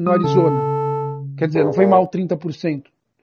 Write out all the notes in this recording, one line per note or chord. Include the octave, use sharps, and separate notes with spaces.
G3 D#6
C#3 A4
G2 G#4
A#2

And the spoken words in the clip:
no Arizona. Quer dizer, não foi mal 30%.